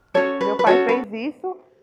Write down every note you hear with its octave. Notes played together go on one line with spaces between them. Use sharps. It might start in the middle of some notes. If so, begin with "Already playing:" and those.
C#4 F#4 A4 C#5
B4
B4
C#4 F#4 A4 C#5
B4